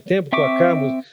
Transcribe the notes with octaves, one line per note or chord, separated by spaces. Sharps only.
C4 E5 C#6 D6